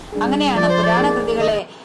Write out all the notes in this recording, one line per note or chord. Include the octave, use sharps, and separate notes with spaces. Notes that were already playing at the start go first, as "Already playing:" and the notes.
G3 D4 G#4
F3 D5
C5
D5
A#3 D#4 G#4
D#3 D#5